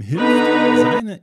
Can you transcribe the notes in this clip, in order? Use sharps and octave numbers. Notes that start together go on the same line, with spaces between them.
D3 B3 D#4 B4 A#5 B5